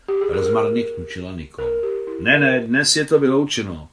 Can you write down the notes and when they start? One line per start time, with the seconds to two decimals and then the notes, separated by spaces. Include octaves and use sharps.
0.08 G4
0.21 G#4
0.34 A#4
0.46 A#4
1.58 A#4
1.83 G4
2.07 E4
2.32 A#4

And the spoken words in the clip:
rozmarně knučila Nikol. Ne, ne, dnes je to vyloučeno.